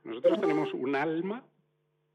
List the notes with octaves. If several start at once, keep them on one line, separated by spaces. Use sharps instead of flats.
C5
E4
G#3
G4